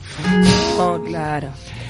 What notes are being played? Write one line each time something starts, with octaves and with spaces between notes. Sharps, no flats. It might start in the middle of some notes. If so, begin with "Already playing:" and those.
D#3
F#3 G#4
A#3
G#3